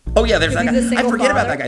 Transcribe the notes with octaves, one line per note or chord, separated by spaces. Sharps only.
A#1
G#1
A#3
G2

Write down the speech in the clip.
Oh yeah, there's that guy. a I forget about that guy.